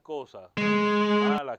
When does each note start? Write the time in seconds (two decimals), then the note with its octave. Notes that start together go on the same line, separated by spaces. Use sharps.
0.57 G#3